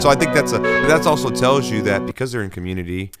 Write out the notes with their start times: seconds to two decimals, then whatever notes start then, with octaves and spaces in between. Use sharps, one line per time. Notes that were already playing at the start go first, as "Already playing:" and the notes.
Already playing: B2 F#3
0.20 B4 D#5
0.64 A4 C#5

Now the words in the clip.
so I think that's a but that's also tells you that because they're in community,